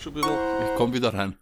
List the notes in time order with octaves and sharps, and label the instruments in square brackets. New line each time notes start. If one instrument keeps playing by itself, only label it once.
[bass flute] E4 [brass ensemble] C5 [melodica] F#5 A#5 [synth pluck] C#6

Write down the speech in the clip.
schon ein bisschen, Ich komme wieder rein.